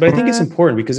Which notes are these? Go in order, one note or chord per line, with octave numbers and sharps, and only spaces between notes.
C#3
D3
A#3